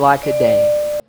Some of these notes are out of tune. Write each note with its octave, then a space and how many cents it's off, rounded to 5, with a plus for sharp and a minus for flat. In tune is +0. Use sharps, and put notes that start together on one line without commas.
D5 +20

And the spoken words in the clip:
like a day.